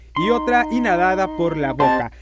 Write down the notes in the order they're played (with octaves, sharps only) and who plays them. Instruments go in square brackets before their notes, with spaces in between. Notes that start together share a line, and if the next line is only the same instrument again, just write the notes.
[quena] D#4 [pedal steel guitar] C6
[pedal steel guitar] C4 G4 C5 [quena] D#5 [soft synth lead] A5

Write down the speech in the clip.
y otra inhalada por la boca.